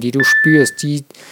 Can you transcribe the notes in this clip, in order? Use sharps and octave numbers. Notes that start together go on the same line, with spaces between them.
A6